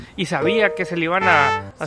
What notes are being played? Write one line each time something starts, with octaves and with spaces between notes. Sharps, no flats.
A#4 D#5
G2 A4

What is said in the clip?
Y sabía que se le iban a, a